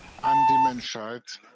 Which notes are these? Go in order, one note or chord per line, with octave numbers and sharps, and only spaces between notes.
A5